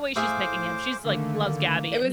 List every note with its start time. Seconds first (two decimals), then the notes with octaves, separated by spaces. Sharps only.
0.16 A2 G#4 C5 E5 F5 D6
1.04 D3 D#3 A3 A#3